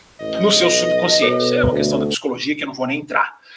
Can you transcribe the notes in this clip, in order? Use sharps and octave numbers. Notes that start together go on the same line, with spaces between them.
A1 D#5
B1
B2 A4 C#5
D2